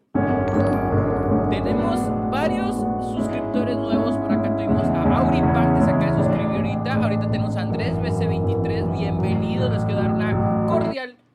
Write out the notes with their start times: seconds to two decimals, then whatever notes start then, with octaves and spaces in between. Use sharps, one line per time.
0.14 G#1 F#2 D3 G#3 C#4
0.53 G#1 F#2 D3 G#3 C#4
0.90 G#1 F#2 D3 G#3 C#4
1.28 G#1 F#2 D3 G#3 C#4
1.65 A2 G#3 B3 D4 F#4
2.04 A2 G#3 B3 D4 F#4
2.41 A2 G#3 B3 D4 F#4
2.78 A2 G#3 B3 D4 F#4
3.17 G#2 G#3 C#4 E4
3.54 G#2 G#3 C#4 E4
3.92 G#2 G#3 C#4 E4
4.29 G#2 G#3 C#4 E4
4.67 E2 C#3 G#3 C#4 E4
5.04 E2 C#3 G#3 C#4 E4
5.41 E2 C#3 G#3 C#4 E4
5.80 E2 C#3 G#3 C#4 E4
6.17 A1 A2 G#3 D4
6.55 A1 A2 G#3 D4
6.93 A1 A2 G#3 D4
7.30 A1 A2 G#3 D4
7.68 G#1 F#2 E3
8.06 G#1 F#2 E3
8.44 G#1 F#2 E3
8.81 G#1 F#2 E3
9.19 A1 A2 F#3
9.57 A1 A2 F#3
9.94 A1 A2 F#3
10.32 A1 A2 F#3
10.69 F#3 A3 E4